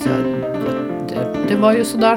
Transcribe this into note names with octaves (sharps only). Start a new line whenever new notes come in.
D4
C3 C4
C4
C3
D#4
D4
A3 C4
D4
F3
A3 D#4
D4
C3
C4
C3 D4
G4